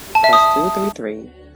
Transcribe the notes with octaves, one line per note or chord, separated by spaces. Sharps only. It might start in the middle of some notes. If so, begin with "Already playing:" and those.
A5
E5
D#6